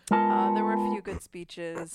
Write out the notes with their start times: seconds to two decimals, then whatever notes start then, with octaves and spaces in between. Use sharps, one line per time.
0.11 G#3 B3 F4 A#4 A5